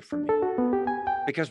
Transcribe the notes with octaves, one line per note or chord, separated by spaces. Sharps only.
D4
A4
F#4
B3
G4
G#5
G5